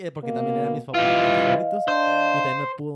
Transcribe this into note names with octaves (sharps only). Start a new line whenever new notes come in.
B2 A#3
E3 G3 F4 D#5 F5
D4 C5